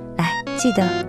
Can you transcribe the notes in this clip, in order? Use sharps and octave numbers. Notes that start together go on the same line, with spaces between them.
A#5
C#4
F5
F4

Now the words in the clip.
来记得